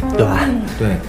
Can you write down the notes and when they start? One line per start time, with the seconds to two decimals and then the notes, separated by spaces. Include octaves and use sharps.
0.02 C4
0.13 G#3
0.24 C#4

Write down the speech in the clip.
对吧，对，